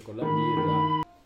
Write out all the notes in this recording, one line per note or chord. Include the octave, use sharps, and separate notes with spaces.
D#3 B5
D#3